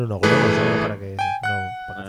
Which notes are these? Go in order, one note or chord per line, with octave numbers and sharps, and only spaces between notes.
G1 E3 A3 G#4 B4
G5 G#5
F#5 F#6